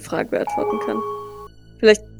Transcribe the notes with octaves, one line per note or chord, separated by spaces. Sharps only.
G#5
G#4
C#6
C#6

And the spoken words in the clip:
Frage beantworten kann. Vielleicht